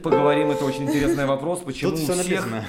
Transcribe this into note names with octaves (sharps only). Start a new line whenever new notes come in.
A4 C5